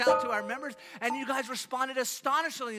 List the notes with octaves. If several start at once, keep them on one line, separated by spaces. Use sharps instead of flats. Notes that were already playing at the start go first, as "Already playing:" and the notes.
C5 D#5 A5 D#6
A5